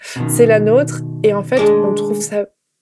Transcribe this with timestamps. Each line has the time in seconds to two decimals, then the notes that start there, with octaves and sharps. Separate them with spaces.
0.16 B2 D#3
1.57 G#3 D4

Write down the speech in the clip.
c'est la nôtre. Et en fait on trouve ça